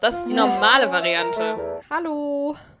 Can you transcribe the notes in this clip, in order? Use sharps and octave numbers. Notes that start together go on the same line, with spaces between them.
F4
B3
C5
C#4
E5
A#4
A3
E2